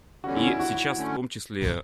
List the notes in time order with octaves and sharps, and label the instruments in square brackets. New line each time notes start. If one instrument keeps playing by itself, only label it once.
[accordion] E2 D3 G3 C#4 [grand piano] F#4
[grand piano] E4
E4
F#4
[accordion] D3 A3 C#4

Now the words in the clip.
И сейчас в том числе...